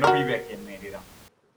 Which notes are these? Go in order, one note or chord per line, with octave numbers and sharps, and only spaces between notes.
F#4 A#4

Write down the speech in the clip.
no vive aquí en Mérida.